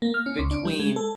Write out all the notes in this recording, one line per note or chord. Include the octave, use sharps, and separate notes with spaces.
A#3
F6
C#4
C#2
D4
G3
G#3
A4